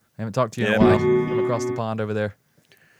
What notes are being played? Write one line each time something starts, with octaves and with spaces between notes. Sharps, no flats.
B2 D#3 G3 A3
C#4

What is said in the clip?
haven't talked to you in a while Mike. from across the pond over there.